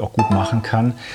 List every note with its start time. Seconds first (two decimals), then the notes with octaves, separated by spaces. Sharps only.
0.19 A5
0.31 E4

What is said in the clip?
auch gut machen kann,